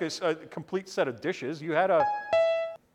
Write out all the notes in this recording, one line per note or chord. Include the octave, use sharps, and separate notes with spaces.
G#5
E5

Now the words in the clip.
a, a complete set of dishes. You had a